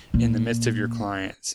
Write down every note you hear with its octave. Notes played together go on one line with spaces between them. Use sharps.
A#2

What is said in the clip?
in the midst of your clients.